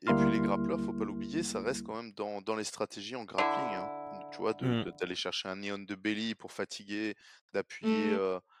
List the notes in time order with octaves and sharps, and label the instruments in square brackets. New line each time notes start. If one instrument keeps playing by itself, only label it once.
[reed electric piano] D2 G3 A#3 E4 C6 F6
[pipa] D3 E4
[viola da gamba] A3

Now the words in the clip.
et puis les grappleurs, faut pas l'oublier, ça reste quand même dans, dans les stratégies en grappling. Hein. Tu vois, de- Mm. de- d'aller chercher un néon de belly pour fatiguer, d'appuyer euh,